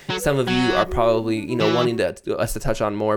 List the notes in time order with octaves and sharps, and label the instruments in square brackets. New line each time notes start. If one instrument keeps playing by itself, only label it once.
[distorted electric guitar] F#3 [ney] A4
[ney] B4
A4
F#4
[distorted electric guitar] F#3
[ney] E4
F#4
B3
D4
E4
[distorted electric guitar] E3 [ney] F#4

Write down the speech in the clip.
some of you are probably, you know, wanting to us to touch on more.